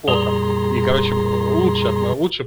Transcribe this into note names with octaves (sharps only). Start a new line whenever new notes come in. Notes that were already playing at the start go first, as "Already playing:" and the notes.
F2 A#2 G3 G#4 A#5 C6